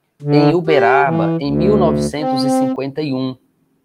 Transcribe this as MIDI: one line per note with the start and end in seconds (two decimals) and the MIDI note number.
0.22 0.49 50
0.67 1.02 67
1.05 1.37 52
1.42 2.06 38
2.17 2.72 60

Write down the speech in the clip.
em Uberaba, em 1951.